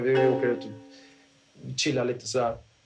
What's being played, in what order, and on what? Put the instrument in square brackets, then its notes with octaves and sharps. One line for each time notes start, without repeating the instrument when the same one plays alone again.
[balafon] C#4 A4 C5 G5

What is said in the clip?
Vi åker ut och chillar lite sådär.